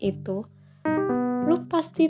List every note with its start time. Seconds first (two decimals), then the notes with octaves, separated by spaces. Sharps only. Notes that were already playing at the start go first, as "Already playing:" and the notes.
0.85 D#4
0.97 G4
1.09 B3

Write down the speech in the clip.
itu lu pasti